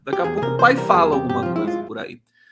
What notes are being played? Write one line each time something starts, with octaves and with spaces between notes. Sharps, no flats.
G4
E2 G#4
G#4
C3 A#4
E3 C5
G3 A#4
E2 G#4
C3 G4
G2 G4
F3 F4
E4
G#3 F4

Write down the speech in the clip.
Daqui a pouco o pai fala alguma coisa por aí.